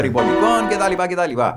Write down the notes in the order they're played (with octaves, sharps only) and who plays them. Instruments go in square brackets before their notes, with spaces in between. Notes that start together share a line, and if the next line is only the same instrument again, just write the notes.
[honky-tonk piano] B3 E4 F#4 D5 A#5 B5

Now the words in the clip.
περιπολικό κτλ. κτλ.